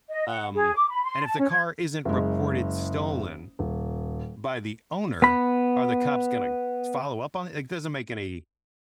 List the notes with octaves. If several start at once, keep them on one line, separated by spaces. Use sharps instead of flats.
D#5
F#5
G#4
D6
B5
C6
A5
C#4
G#6
F#1 G#3
D#1
B3 B5